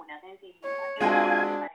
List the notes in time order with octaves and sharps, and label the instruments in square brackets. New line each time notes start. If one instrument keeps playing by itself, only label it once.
[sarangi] C#5
[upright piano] G#3 C4 F#4 [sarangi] D4 [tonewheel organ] F4 G#5